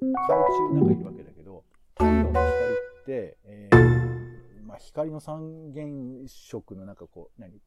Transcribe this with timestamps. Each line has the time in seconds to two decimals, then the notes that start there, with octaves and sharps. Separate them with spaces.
0.02 C4
0.15 F#5 C#6
0.29 B4 C#5 E5 F#5 G#5 B5
0.46 F#4 B5
0.69 D3 C#4 E4
0.81 G#2 F3 G#3 A#3 F#4 G4
2.00 D#2 A3 F#4 A5
2.34 B4 C#5 F#5 C6
3.72 A1 D#2 B2 F4 A4 A6